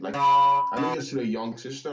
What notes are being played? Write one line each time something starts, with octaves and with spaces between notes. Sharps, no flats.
C#3
B2